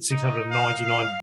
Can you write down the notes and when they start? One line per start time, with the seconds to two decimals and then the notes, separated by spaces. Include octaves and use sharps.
0.11 D#4
0.51 F5
0.86 F5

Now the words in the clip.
$699